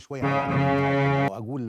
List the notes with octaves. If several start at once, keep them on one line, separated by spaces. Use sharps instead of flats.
C#3
C#3